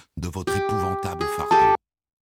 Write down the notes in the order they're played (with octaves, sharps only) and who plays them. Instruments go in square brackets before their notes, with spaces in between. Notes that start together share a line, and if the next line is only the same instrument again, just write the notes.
[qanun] G4
G#4
[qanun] G4 A4 [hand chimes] A5